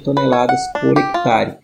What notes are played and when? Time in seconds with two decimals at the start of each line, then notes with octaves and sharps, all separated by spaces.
0.17 B4
0.32 C#5
0.49 F#5
0.75 D4
0.96 G4
1.14 F4
1.31 D#3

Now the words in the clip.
toneladas por hectare.